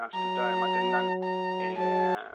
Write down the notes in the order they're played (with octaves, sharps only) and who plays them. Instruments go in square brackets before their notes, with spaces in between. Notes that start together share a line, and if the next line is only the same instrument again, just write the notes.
[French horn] F#3 [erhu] A#5
[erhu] A#5
[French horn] F#3 [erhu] A5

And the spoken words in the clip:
astuta ematen dan e,